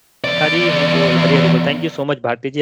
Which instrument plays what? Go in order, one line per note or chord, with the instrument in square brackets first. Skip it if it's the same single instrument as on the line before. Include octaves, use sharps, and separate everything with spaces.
[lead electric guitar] E2 D5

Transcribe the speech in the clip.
हरी हरी बोल, हरी हरी बोल। Thank you so much Bharti ji.